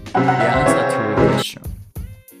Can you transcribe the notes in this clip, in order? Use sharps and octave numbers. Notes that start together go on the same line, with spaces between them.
C3 F#3 C#4 F#5
F#5
E5
C5
C#3 E3 C4 C#5
C3 E3 G#3